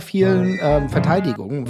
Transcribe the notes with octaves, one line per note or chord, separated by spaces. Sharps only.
G2 B2 D#3
A#6 B6 D7
G#1 G#3 G#5
G2
F#2 B2 D3 F3 G3 A3
G#3